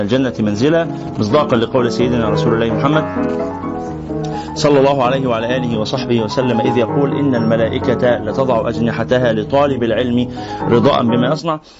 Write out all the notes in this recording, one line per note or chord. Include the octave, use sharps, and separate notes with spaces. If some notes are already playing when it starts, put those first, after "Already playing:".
E2 C#5
C#3 E3 G#3
E2
C#3 E3 G#3
B1
A2 F#3 A3
B1
A2 F#3 A3
D#2 C#5
A4
D#3 G#3 A4
B4
D#2 A4
D#3 G#3 C#5
F#2 D#5
E3 G#3 B3
F#2 E5
A5
E3 G#3 B3 C#6
F#5
D#2
D#3 A3 D#4
F#5
D#2 G#5
A5
D#3 A3 D#4
B5
G#1 C#6
F#2 D#3 F#3 B3 B5
G#1 C#6
A5
F#2 D#3 F#3 B3
G#5
C#2
B2 G#3
C#2 A5
B5
B2 G#3 A5
G#5
G#2 G#5
D#3 F#3
G#2
D#3 F#3
F#1
F#2 C#3 F#3 A3
F#1 F#5
F#2 C#3 F#3 A3
D#2 E5
D#3 A3
D#2
D#3 A3
F#1
E2 B2
F#1
E2 B2
G#2 F#5
G#5
D#3 F#3 C#4 A5
B5
G#2 C#6
D#3 F#3 C#4